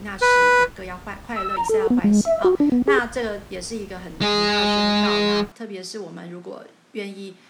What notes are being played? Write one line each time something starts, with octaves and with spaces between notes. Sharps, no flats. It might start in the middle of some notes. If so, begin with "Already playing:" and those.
B4
E6
A#5
A4
B3
G#3
E5
F#4
D4
B3
G#4
G#3 G#4